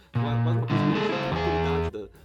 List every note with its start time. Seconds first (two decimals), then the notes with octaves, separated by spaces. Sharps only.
0.15 A#2
0.70 D3 G3
0.95 G#3 G#4 A4
1.09 E4 C5
1.32 E2 G#4